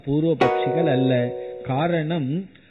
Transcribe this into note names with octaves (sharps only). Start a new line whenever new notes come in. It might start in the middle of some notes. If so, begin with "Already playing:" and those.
F#4 A#4 B4 C#5 D#5 F#5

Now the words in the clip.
பூர்வ பட்சிகள் அல்ல. காரணம்